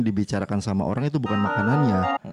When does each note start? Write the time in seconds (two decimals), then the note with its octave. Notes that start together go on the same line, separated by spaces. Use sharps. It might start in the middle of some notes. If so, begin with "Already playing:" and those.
1.26 C4 A#5 D#6
1.44 D4 A#4
1.71 B3
2.03 C#4 F5 A#5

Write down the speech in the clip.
dibicarakan sama orang itu bukan makanannya.